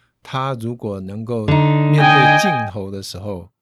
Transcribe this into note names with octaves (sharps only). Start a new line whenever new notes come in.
D3 D#4
D#5 G5 G#5